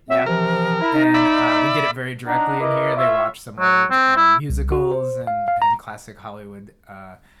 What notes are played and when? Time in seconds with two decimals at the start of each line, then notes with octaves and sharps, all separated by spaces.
0.09 F#3 C4 E5
0.26 C3 E3 F3 A#4
0.80 E4
0.94 D#4
1.14 D5 E5 B5
2.26 D4 D#4 F#5 A#5
2.59 E4 A#4 B4 D#5 D6
2.96 F4 C#5 E5
3.60 F#3
3.91 C4
4.16 E4
4.50 C2
4.72 F#4
4.92 C5
5.27 F5
5.48 F5
5.62 A#5